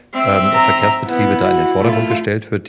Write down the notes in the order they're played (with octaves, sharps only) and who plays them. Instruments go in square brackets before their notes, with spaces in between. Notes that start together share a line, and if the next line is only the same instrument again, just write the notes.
[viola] C4 E5
[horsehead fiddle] A#5
[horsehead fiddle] B3 [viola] E4
[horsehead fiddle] F#4
A3 F4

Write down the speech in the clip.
ähm, Verkehrsbetriebe da in den Vordergrund gestellt wird.